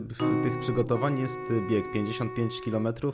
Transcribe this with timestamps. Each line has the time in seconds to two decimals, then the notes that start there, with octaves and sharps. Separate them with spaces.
0.20 B2 D#3 C4 D#4 F#4
0.92 F#4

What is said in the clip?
y, tych przygotowań jest bieg 55 km